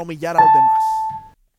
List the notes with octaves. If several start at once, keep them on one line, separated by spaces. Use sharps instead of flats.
A5